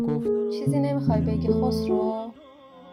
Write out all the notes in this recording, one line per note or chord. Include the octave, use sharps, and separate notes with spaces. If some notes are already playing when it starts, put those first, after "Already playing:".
Already playing: A#3
G#4
C#3
E2
A3
F#4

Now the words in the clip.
گفت چیزی نمی‌خوای بگی خسرو.